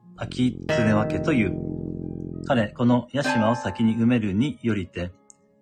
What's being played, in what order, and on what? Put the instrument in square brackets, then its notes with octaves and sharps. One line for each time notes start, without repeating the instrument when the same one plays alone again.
[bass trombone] F1
[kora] D#3 E5
[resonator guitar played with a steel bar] C4 D5 G#5 A5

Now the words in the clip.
秋常分けという。彼、この八島を先に埋めるによりて、